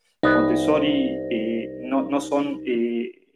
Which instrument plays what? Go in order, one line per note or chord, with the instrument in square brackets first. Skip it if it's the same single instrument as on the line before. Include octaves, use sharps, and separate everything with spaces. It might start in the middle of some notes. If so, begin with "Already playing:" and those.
[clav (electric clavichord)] C2 B3 [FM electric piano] D#4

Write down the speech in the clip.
Montessori eh, no, son,